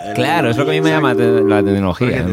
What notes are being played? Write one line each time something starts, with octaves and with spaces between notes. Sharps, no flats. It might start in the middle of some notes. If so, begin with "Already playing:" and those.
Already playing: F5
D#4
D#4
G4
D#4
G4
G4
D#4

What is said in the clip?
de la Claro, es lo que a mí me llama tecnología, te- la tecnología, me,